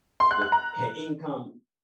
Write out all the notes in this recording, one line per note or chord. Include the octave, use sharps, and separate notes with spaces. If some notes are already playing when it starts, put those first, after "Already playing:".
C6
F#6
F#6
A#5